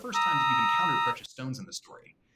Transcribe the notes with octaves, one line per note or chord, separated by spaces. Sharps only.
A#5 D#6 E6